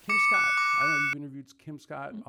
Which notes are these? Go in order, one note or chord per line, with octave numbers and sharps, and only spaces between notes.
D6 C#7
F#6
D6
F#6